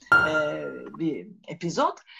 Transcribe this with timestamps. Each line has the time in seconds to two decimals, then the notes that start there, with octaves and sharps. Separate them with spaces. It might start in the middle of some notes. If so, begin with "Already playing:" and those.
0.12 F6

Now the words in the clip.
e, bir epizod.